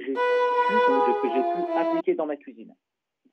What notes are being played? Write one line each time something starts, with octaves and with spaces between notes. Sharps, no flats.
B4
B4
G#4
F4
E4